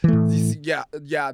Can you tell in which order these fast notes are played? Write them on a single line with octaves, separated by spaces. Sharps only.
E3 A3 A2